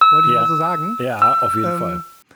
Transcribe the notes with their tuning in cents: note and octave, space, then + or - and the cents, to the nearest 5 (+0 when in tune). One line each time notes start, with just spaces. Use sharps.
E6 -20
E6 +25